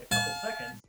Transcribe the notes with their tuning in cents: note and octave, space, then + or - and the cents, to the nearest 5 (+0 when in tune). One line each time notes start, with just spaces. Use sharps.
F5 +20 A5 -40